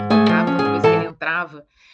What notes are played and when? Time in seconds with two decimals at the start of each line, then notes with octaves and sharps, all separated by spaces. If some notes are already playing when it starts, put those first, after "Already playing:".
Already playing: G#2
0.10 A3 G#4 G#5
0.29 F3
0.47 C#4
0.59 G#4 G#5
0.65 G#2
0.83 E3 A4 A5